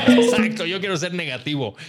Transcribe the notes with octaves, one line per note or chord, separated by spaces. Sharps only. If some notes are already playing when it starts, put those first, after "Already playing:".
B3
A#4
B4
A3